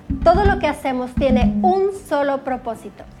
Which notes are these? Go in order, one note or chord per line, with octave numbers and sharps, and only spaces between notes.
C#4
C4
B3
B3
A#3
A3
G#3